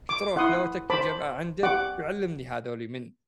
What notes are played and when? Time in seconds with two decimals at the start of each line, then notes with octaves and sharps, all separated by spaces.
0.09 D6
0.36 E4 F#5 C6 D#6
0.90 C5 A5 B5 D6
1.63 G4 F#5 D6